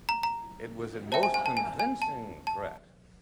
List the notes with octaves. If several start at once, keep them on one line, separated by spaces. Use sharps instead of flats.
A#5
A#5
C5 E5 G5 A5
G#5
G#5
A5
G#5
G#5
A5
A5